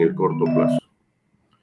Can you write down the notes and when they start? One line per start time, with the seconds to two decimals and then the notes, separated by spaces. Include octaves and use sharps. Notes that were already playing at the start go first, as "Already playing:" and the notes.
Already playing: F#3
0.10 D#3
0.31 B3
0.46 E5
0.50 D3 D#5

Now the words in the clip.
el corto plazo.